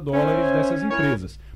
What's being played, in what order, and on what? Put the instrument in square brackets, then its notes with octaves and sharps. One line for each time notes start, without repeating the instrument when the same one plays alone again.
[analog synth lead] C#4 [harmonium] C5 E5 G#5
[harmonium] E4 A#4 G#5 [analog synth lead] C#5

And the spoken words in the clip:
dólares dessas empresas.